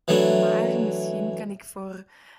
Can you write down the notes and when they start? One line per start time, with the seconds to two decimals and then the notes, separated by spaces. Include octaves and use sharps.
0.08 E3 F#3 A3 D4